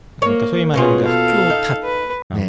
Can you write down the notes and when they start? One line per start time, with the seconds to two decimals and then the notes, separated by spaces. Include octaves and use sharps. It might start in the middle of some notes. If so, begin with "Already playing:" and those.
0.22 A#3 C#5
0.74 B2 B3 C#4 F4 G#4
1.05 A4 F5
1.50 D#4
1.84 B4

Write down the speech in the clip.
그러니까 소위 말하는 그 학교 탓, 아, 네.